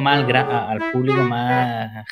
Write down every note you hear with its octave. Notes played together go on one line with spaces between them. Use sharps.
A2 F#3 B3 D4 A4
A4
G#4
E4
G#4
F#4
C#3 F#3 B4